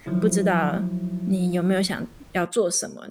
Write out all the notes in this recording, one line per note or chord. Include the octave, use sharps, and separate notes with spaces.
D#3 F3 F#3 E4